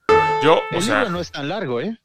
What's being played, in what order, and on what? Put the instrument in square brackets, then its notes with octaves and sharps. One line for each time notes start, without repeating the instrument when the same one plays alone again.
[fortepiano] A4